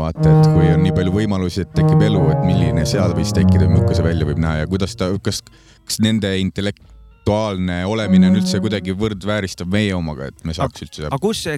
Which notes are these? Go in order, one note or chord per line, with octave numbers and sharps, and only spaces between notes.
D#3
D#3
C#3
A#2
G#2
F#2
A#2
F#3